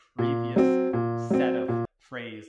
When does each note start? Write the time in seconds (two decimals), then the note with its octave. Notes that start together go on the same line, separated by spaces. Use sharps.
0.19 A#2
0.56 F#3 C4
0.93 A#2
1.30 F#3 C4
1.68 A#2